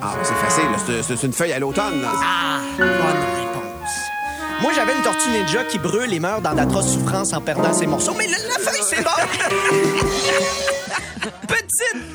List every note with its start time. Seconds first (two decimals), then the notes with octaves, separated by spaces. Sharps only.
0.10 A2 C#3 G#3 C#4 F#4
1.70 C#4 F#5
2.06 A#5 B5 E6
2.41 C#4
2.78 F#3 F4 C#5 F#6 A6
3.10 D#6 F6 A#6
3.83 G#5
4.38 D#4
6.52 C2
7.56 F3 F#3 G#3 A3 D#4 F4
9.22 F#4
9.50 G3
10.24 C#5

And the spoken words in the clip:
Ah, c'est facile. C'est une feuille à l'automne, là. Ah, bonne réponse. Moi, j'avais une tortue ninja qui brûle et meurt dans d'atroces souffrances en perdant ses morceaux, mais la, la feuille, c'est bon! Petite